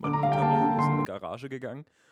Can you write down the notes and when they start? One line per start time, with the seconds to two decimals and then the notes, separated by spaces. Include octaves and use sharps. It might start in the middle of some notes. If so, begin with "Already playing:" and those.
0.04 D3 D6
0.13 A#5
0.23 G3 F5
0.32 G5
0.41 A#3 A5
0.61 D3
0.79 D3 C6